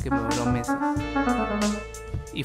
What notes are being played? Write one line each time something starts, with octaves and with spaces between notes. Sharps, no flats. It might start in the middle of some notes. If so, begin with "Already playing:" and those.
C#4
D4
B3
C#4
D4
C#4
B3
A3
G#3
G#3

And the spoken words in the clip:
que me duró meses. Y